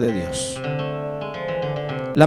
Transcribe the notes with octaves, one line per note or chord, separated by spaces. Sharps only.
C3
C3
D3
A3
G#3
F3
E3
D3
D3
C3